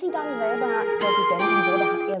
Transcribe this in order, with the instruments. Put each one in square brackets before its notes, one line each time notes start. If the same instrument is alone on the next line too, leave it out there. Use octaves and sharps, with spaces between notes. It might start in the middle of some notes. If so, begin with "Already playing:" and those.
[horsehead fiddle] G#4 A#4
[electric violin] C6
[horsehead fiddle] F4 G#4 [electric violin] G5 D6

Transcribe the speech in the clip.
sie dann selber Präsidentin wurde, hat er